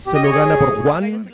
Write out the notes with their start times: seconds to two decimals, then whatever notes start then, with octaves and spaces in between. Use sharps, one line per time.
0.06 G4
0.15 D#5
0.23 C#5
0.31 G#4